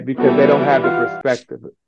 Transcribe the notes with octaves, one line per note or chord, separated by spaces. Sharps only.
E3 G3 B3 F#4 A4
F4 F5 F#5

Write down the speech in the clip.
Because they don't have the perspective.